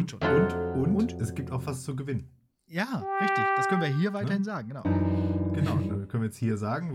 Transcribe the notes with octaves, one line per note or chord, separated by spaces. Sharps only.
F2 F#3 F4 F#5
G4
F#2 E3 D4 D#4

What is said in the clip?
und, schon. Und, und, und es gibt auch was zu gewinnen. Ja, richtig. Das können wir hier weiterhin ja? sagen, genau. Genau, ne, können wir jetzt hier sagen,